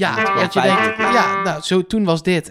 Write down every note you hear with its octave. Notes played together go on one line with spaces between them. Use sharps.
A3
G3
G3
A3
A3
G3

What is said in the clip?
ja, dat het gewoon feitelijk denkt, is. ja, nou, zo, toen was dit.